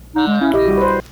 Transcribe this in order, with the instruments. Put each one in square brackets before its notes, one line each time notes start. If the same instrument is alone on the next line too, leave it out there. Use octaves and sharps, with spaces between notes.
[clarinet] D#4
G#3
[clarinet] C#4 [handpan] E4
[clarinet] G4 [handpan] D#5
[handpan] G3 F#4
B4 C5